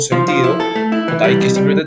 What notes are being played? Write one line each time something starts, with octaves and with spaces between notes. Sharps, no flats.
F3
F3
E4
A4
A3
E4
E3
G3
F2
G3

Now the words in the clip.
sentido. Puta, hay que simplemente